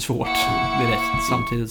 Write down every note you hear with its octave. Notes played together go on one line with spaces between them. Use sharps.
A#3 E4 F#5 C#6 C#7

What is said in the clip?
svårt mm. direkt mm. samtidigt